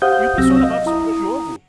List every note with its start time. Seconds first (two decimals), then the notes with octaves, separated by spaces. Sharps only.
0.02 G4 C5 F5 F#5 D#6 G6
0.38 C2 F#3 C4 E6 A#6
0.63 D#5 F5
0.86 E4 A#5 D#6